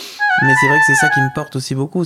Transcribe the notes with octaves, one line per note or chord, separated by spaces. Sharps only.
G#5
F#5
G#5
A5
B5
A5
A5
F#5
G#5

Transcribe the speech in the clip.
Mais c'est vrai que c'est ça qui me porte aussi beaucoup.